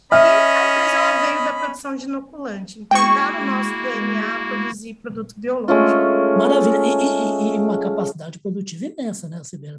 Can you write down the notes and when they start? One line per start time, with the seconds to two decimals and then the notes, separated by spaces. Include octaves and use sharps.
0.12 C#4 D#5 E5 B5 F6
2.91 G#3 A#3 E4 F#4 G5 C#6
5.68 G#3 A3 C#4 F4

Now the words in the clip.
e a empresa ela veio da produção de inoculante. Então, está no nosso DNA produzir produto biológico. Maravilha. E, e, e, uma capacidade produtiva imensa, né, Sibela?